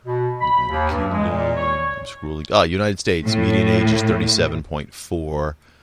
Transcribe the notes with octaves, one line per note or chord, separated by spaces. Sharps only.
B2
B5
D#2
G2
G#3
A#2
C#5
A2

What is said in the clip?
United Kingdom. I'm scrolling. Ah, United States. Median age is 37.4.